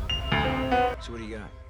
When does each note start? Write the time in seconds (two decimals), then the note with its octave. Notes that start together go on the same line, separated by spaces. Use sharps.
0.10 F7
0.32 D2
0.44 C4
0.72 B3